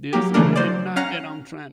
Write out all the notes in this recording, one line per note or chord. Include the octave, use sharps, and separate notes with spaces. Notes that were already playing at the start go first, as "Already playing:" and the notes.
F#3 A#3 G4
C#3 E3 A3 A#3 D4 A#4
F#3 C5 D5
C#4 F5 F#5 A#5